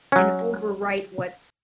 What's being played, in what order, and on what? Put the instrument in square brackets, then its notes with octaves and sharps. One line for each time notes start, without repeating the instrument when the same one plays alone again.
[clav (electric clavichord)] F#3 C#4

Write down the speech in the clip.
and overwrite what's